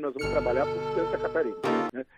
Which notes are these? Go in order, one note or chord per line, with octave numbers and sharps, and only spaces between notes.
G1 B2 A4 F6 C#7
C#3 A#3 D#4 F4 G4 A4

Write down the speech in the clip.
nós vamos trabalhar por Santa Catarina. Né?